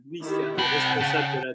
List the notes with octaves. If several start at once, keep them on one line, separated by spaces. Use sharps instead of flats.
D#3 E4 G4
C3 F#5 G5 A5 B5
C#3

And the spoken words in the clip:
lui c'est un des responsables de la